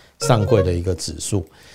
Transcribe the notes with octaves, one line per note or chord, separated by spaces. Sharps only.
C#3 A#4
C5
A#4
C5
C#5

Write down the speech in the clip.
上柜的一个指数，